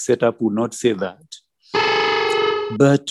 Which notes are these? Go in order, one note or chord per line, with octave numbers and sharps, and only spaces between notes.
G#4 A4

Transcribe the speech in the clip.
setup would not say that. But